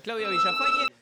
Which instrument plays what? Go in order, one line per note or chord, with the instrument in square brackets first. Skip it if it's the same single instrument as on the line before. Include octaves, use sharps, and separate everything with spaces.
[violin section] E6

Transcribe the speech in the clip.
Claudia Villafañe,